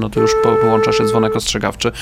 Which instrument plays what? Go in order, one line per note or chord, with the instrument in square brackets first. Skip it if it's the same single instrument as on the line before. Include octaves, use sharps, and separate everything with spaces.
[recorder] A4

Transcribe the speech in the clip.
no to już włącza się dzwonek ostrzegawczy.